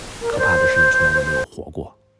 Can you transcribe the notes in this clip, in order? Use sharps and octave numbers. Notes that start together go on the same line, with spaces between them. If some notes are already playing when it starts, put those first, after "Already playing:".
A#4
D5
C5
C5